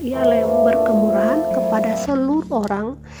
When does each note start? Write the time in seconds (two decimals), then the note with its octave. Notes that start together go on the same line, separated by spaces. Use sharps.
0.13 C3 E3 A3
0.42 E3 A#3 D4
0.72 A#2 A3 D4
1.01 F3 C4 E4
1.31 F3 A3 E4 A4
1.60 G3 A#3 E4
1.89 F3 C4 F4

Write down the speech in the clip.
Ia Allah yang berkemurahan kepada seluruh orang